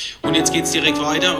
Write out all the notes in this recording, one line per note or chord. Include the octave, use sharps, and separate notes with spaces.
E2 C#3 E3 E4
F#4
D4
C#4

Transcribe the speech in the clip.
Und jetzt geht's direkt weiter.